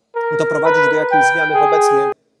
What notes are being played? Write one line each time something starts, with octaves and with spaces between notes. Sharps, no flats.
A#4
B4
G5
G#4